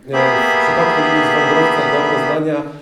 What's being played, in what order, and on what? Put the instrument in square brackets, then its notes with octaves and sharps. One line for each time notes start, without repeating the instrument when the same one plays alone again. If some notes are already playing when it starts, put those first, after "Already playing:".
[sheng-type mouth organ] A#3 B3 G4 G#4 E5 B5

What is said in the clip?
w przypadku linii z Wągrowca do Poznania